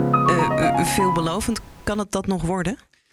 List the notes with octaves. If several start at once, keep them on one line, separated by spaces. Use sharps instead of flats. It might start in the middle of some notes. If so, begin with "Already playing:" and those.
Already playing: C#2 C#3 F3 G#3 B3
D#6
C#6
A#5
D#5
F5
G#5
G#5
B5